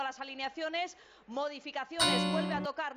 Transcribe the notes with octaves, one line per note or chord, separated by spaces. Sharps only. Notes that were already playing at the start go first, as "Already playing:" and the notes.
F#3 D4 F4 F#5 B5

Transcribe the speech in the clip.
a las alineaciones, modificaciones, vuelve a tocar